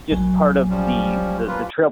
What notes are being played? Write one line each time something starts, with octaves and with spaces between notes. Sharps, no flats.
A#1 F#3 G#5
F3 G3 C#4
A#3 F4 B4